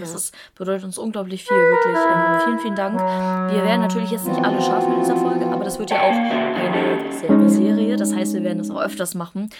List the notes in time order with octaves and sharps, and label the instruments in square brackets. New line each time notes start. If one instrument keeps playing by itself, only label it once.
[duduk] B4
A#4
E4
[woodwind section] F#3
[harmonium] E3 F3 B3 C4 F4 F#4
[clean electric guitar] C#5 D5 G5 A5
A#3
E2 C#3 F#4 C5 E5
A#2 D#3 F3 D#4
G3 C#4 D#4 A4
[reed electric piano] G#3 C#4 D#4